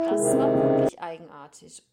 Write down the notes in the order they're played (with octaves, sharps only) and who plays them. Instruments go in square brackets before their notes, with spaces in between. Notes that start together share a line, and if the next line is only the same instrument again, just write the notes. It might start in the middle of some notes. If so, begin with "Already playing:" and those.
Already playing: [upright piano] E4
G#3
[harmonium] C3 D#3
[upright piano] C4
C#3